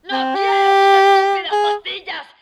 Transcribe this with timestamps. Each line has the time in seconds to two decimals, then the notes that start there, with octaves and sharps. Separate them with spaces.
0.12 C4
0.35 G4
1.52 G#4